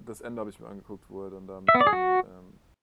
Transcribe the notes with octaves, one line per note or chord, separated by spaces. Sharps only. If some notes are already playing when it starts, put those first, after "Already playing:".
E5
B3
D5
G#4
F#4